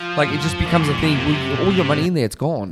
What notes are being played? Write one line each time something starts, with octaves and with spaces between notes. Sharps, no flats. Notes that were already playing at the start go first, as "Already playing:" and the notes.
Already playing: F3
G#2
F#2
F2
F2 A#2
G#2
A#2
C3
F2 A#2
G#2 C3
F#2
A#2
G#2 C3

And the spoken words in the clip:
Like it just becomes a thing. Well, you, all your money in there, it's gone.